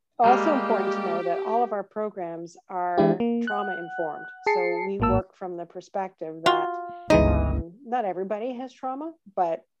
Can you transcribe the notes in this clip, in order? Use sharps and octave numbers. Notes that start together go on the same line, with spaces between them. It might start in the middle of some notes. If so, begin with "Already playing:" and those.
G3 G#3 A#3 G4
E3 G#3 D4 E4 G4
A#3
F#5 F#6
G#4 A5 C7 C#7
A1 G#2 A#3 A5 E6
F4 F#4
G1 C#2 E3 G#3 D#4 D#5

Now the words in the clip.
also important to know that all of our programs are trauma informed. So we work from the perspective that um, not everybody has trauma, but